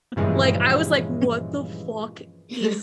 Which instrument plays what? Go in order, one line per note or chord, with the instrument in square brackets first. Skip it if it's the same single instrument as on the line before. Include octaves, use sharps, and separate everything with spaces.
[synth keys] G2 A#2 C#3 E3 F3 G#3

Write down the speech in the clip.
Like i was like what the fuck is.